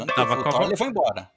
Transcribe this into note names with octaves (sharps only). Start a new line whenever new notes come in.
C5 D5 E5 C#6 D6